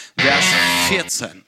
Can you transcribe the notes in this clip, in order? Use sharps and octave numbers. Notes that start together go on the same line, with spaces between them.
F2
F#2
F#3
F2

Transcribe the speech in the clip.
Vers 14.